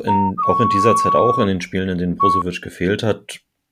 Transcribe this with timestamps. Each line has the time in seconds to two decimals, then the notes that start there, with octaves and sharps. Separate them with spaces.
0.08 A#5
0.38 D#6
0.42 C#6
2.20 C#6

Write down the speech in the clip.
in, auch in dieser Zeit, auch in den Spielen, in denen Brozovic gefehlt hat,